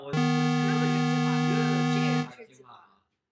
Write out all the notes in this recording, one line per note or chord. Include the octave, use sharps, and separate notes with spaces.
D#3 B3